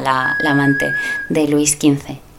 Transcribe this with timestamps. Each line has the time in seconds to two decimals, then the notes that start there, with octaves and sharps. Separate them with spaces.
0.20 G#6